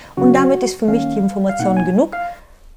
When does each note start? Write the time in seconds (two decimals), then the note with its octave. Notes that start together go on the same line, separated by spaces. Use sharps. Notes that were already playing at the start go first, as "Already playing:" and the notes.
0.17 C#3 F#3 C#4 F#4
0.88 D#3 A#3 C#4 F5
1.49 F5
1.59 B2 A#3 D#4 F#5
1.77 G#5
2.13 F5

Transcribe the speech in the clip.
und damit ist für mich die Information genug.